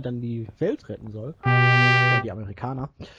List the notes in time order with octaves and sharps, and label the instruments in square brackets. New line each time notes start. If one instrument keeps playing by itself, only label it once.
[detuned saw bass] B2 [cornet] G4